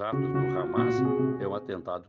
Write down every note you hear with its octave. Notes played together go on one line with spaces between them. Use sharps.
C#3 F#4
C#3 F#4
F4
A#2 F#4
C3
G#4
C3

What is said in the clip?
atos do Hamas é um atentado